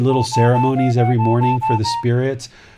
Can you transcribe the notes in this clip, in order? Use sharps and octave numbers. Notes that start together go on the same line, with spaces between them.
A5
A5
A5
F5
F#5
A5
A5
A5
A#5